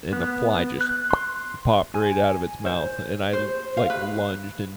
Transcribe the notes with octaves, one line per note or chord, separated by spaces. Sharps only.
B3
F#6
C6
G#5
C5
C5
F5
B4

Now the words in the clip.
and the fly just popped right out of its mouth. And I like lunged and